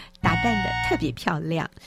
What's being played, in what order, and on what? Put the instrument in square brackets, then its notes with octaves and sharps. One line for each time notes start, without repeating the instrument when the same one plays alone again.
[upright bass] A#1 [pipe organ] F#5 A#5 C#6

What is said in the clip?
打扮的特别漂亮，